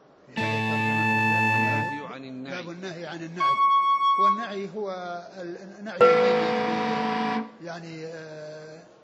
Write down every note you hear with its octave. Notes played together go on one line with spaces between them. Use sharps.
A2 A3 A5
C#6
A3 B3 B4